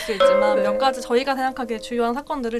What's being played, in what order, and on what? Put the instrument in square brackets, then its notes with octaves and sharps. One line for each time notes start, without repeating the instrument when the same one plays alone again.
[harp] D#4 C5 F#5 [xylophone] C#5 E6